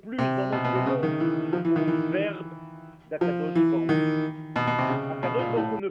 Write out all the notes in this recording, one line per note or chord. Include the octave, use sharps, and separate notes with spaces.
C3
B2
B2
C3
C#3
D#3
E3
F3
E3
D#3
E3
F3
E3
D#3
B2
B2
C3
C#3
B2
A#2
A2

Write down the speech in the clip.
plus dans notre monde au verbe d'Akadosh Baruch Akadosh Baruch ne